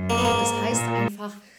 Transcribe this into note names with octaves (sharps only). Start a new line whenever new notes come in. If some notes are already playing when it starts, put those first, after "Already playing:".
Already playing: F#2
A#3
B3
G#2 A#3
A#2